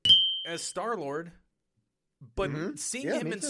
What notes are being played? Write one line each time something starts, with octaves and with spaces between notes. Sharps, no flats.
F#7 G7